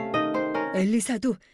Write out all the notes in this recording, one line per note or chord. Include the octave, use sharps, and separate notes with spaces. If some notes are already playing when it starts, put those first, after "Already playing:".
Already playing: C3 A3 C#4 F5
D#3 D#5
C4 C5
C#4 A#4